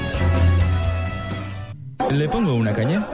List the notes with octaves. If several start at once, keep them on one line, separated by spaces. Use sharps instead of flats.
F2
F2
G2
A2
D3
C3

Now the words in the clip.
¿Le pongo una caña?